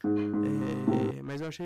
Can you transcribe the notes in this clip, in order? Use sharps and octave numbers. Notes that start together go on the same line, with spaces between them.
G#2
G#2
A2
C3